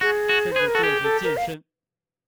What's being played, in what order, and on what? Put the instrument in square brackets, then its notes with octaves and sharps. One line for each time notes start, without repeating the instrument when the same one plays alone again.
[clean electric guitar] F#4 [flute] G#4
[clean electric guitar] F#4
[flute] C5
[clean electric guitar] G#4
[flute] B4
A#4
[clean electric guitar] F#4 [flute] A4
[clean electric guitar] G4 [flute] G#4
[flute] A4
A#4
F5